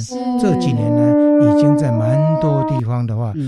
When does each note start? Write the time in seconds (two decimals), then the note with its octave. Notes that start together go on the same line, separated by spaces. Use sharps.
0.11 B3
0.75 D4
1.95 D#4